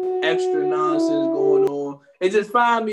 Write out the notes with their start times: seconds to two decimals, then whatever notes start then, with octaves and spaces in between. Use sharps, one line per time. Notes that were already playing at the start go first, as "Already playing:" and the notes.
Already playing: F#4
0.88 E4
1.36 G4